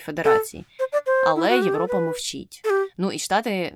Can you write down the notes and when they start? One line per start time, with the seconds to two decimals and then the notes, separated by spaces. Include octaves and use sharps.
0.24 A4
0.79 C5
0.93 D5
1.06 C5
1.36 E4
1.49 F#4
1.62 G4
1.75 A4
1.88 B4
2.64 A4
2.70 G4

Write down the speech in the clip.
Федерації. Але Європа мовчить. Ну і Штати